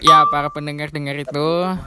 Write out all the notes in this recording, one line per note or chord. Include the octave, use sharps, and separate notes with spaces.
D6